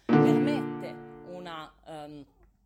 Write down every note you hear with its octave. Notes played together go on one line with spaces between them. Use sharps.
A#2 D3